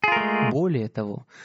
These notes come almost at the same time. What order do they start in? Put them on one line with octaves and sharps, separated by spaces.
G#4 F4 A#4 A3 G#3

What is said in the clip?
Более того,